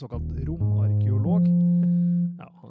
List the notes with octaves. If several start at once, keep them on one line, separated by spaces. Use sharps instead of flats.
D#1
G#2
F3